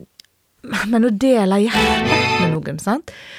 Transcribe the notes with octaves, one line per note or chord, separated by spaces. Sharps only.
E3 G#3 A3 F#4 G4 A4
G1 B2 A4 A5 D#6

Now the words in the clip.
men å dele hjertet med noen, sant,